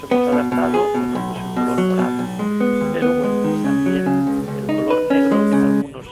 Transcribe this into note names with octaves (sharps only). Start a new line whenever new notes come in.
B3
B2
B2
G#4
B2
B1
B1
B2
F#3
B2
B1
G#3
B3
D#2
B3
G#3
D#3
C#3
F#3
C#3
C#2
C#2
D#4
B4
C#4
G#3
C#3